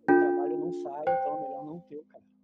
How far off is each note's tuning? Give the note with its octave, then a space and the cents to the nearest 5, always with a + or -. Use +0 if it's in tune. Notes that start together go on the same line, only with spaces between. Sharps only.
D4 -30 F4 +25 A4 -5
C5 +0 G5 +0